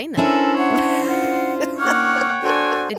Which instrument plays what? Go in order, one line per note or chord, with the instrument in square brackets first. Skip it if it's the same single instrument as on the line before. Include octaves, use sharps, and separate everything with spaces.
[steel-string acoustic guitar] C#4 D4 E4 [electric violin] A4 [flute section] A#4 G#5 [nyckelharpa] C5
[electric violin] C#5 [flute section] E5 F#5 A5
[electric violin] F4 [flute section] F#5
[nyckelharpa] A#3 F#5 [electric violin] C#5 G5 [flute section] C#6 D6 F6
[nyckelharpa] D4 G#5 [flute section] F#4 A4 C5